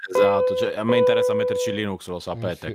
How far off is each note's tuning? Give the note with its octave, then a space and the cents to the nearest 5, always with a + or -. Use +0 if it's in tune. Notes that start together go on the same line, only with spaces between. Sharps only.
B4 +45
B4 +15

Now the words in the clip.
Esatto, cioè, a me interessa metterci Linux, lo sapete Eh, sì.